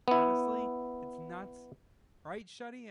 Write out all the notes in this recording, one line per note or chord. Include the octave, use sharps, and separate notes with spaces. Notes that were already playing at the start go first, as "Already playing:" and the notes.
B3 E4